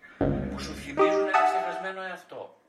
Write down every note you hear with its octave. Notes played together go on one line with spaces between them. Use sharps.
G1 C#2
D#4 G4 D#5
E5 F#5 G#5 A5 D#6 E6